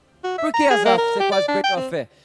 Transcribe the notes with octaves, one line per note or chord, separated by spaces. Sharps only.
F#4
E5
A#5
G#4
A#3
A#4
G4
D5
D4
G5
C4